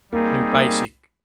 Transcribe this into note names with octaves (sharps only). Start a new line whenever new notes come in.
G3 A#3 C4 D#4 G#4
A#3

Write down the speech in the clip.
I knew basic